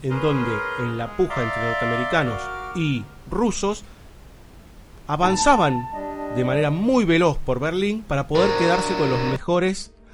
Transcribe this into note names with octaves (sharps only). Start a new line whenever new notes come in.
C#4 G#4 A#4 B4 A#5 C6
G#3 G#4
D5 E5 F5 A#5 C6 D6
F#4 A#4 D6 F6
A5 A#5
G3 D4 D#5
F#3 D4 A#4 C5